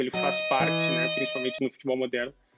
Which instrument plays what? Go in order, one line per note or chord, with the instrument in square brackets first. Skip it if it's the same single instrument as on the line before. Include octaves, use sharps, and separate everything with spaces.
[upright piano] F#3 [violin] D#5
[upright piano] E3